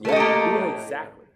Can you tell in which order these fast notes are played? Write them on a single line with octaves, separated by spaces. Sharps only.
A3 A4 D#5 G4 A#3